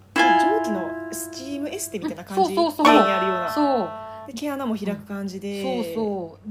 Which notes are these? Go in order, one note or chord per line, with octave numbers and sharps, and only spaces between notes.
E4 F4 G#5
A3 A4 D5 C#6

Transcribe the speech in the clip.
まあ、蒸気のスチームエステみたいな感じ、うんそうそうそう。家にあるような。そう。で毛穴も開く感じで、そうそう。